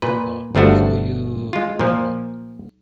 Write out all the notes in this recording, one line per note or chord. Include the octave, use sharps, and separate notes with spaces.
A#2 B4
G1 F3 A3 D4 F#4
G#3 F4
A#2 F3